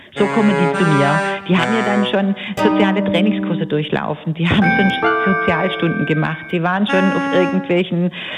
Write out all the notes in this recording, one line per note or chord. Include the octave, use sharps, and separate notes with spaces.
C#3
G3
B2
G3 D#4
E2 C3 A3 G5 G6 C#7 D7
E4 A4 F5 D6 F#6
C#4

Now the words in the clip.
So kommen die zu mir. Die haben ja dann schon soziale Trainingskurse durchlaufen. Die haben schon Sozialstunden gemacht. Die waren schon auf irgendwelchen